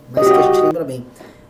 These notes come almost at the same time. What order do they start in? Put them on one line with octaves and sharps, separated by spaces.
D#5 G4 F#4